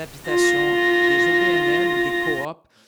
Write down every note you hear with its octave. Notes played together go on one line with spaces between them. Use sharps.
F4 A#6